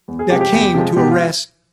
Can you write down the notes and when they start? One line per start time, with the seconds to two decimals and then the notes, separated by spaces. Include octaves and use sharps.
0.08 E2
0.19 G#4
0.30 C3 F3 G#3 G4
0.41 G4
0.52 E2
0.74 C3 F3 G#3
0.97 B2 G4
1.11 F4